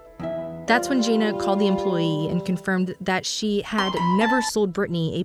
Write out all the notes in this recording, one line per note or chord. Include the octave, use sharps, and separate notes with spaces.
E2 E4 E5
G3 F4 A#4 C5 D5
C6
B5
A5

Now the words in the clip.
That's when Jayna called the employee and confirmed that she had never sold Brittany a